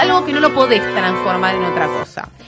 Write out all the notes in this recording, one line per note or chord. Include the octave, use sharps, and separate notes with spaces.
B2 B3 D4
F#4 A4
D5
C5
B4
F#4 A4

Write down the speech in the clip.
es algo que no lo podés transformar en otra cosa.